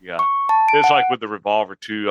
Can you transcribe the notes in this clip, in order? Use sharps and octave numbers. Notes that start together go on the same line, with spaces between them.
C#6
A5
D7
F#5